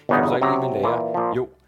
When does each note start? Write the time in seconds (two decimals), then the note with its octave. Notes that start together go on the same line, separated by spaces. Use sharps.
0.09 G1 E2 C#3 B3 D#4
0.41 C3 F#3 G#4 A#5
0.83 A#2 E3
1.14 A#2 F3